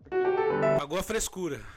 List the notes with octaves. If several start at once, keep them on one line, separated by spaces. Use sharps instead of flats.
F#4
G4
A4
E2 D3 G3 B4
E5